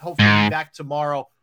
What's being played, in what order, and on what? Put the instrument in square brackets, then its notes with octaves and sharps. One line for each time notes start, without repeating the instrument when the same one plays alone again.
[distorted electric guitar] G#2